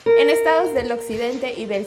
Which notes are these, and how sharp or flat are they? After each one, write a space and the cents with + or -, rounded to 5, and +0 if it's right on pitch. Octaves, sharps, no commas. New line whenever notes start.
A#4 -15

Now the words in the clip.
en estados del occidente y del